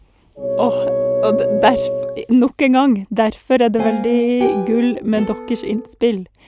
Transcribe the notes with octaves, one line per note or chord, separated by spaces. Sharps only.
C2 B2 D#4 G#4 C#5
A#3 C5 G#5
G4 B4 G5 G#5
B3 A4